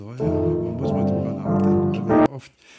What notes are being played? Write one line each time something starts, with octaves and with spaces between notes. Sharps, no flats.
F2 D#3 A3
G2 D3 A3 C4
G2 D3 F3
A#2 A3 D#4 G4